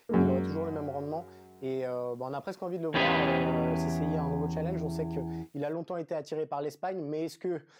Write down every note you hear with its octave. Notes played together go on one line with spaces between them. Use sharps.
F#2 G#3 A#3
E2 C#4 G4 B4 D#5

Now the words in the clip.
Il aurait toujours le même rendement. Et bah, on a presque envie de le voir s'essayer un nouveau challenge. On sait qu'il a longtemps été attiré par l'Espagne, mais est-ce que